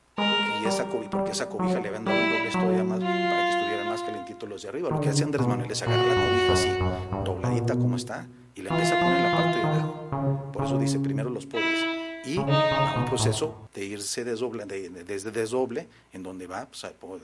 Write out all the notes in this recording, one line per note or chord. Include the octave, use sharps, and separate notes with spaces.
G#3 A#4
G3
G3
F#3
G3 E4
F#3
F4
D#3
D3
C#3
D3
B2
A#2 F#4
G2
F#2
F#2
G2
B2
A#2
B2
E3 F4
F3
E3
D#3
C#3
C#3
E4
C#3
D3 D#4
C#3
B2
A2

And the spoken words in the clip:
y esa cobija, porque esa cobija le habían dado un doblez todavía más para que estuvieran más calentitos los de arriba. Lo que hace Andrés Manuel es agarrar la cobija así, dobladita como está, y la empieza a poner en la parte de abajo. Por eso dice primero los pobres. Y va un proceso de irse desdoble, desde desdoble, en donde va pues,